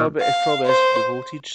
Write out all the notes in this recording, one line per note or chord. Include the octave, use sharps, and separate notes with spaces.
F5
C5